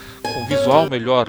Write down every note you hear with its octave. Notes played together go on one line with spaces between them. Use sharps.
G#5
C#4
G3